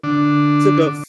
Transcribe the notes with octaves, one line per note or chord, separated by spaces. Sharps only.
D3 D4